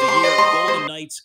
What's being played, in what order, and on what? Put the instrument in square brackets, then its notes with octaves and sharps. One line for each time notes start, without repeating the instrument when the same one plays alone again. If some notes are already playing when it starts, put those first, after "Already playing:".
Already playing: [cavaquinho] G4 [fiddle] C5
[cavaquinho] C6
[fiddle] D#5
[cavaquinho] C6
C5